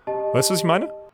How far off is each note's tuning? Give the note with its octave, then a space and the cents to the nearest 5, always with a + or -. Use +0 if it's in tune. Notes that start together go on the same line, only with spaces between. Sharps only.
G4 +15 D#5 -5 A5 -20